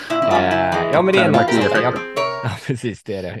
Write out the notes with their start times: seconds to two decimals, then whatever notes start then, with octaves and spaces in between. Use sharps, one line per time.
0.10 A#2 E4
0.22 E4
0.31 G3 C#4 F4
0.51 C#3 E4
0.72 E3 G#3
0.93 A#2
1.13 G3 C#4
1.34 E3 F4
1.48 G4 A#4
1.55 G#3 C4
1.61 G#4 C5
1.75 F3
1.96 C4
2.16 C3 A#4 C#5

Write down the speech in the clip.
Ja. Ja, ja men det är något sånt. Jag, ja, precis, det är det.